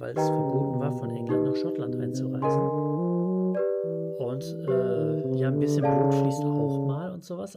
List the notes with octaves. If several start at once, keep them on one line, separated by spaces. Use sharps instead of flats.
D#3 G4 B4 D#5 G5 A#5
C#3
B2
A#2
D#4 G4 B4 D#5
B2
C3
C#3 A#4 D#5 G#5 C6
D3
F3
F#3
G4 B4 D5
E3
E3
F#3 G4 B4 E5
D#3
C3
D3
C#3 A4 D5 F5 A5
D3
C#3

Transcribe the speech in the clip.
weil es verboten war, von England nach Schottland einzureisen. Und äh, ja, ein bisschen Blut fließt auch mal und sowas.